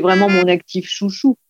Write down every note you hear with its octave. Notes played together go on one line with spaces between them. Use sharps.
E4
F4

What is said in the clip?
vraiment mon actif chouchou.